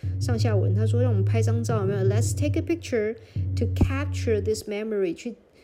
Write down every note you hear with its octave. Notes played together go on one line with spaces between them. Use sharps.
F#2
A#2
G#2
A#2
A#2
G#2
F#2
F#2